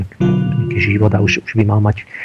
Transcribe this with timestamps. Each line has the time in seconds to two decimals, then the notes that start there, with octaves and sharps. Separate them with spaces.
0.20 B2 D3 F#3 F4